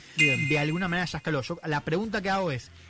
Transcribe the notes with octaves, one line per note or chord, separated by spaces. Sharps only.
C7 D#7 F7